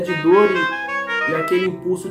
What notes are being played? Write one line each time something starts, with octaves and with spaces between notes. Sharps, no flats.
D#4
C#4
C5
G#5
C#5
A#4
D#5
E5
E4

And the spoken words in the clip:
de dor e, e aquele impulso